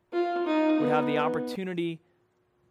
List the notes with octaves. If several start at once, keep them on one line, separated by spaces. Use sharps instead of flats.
F4
D#4
B3